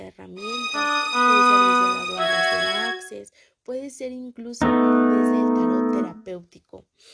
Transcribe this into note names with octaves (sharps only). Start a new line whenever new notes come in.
D#6
D4
B3
F#4 E5 G#6
A3 B3 D#4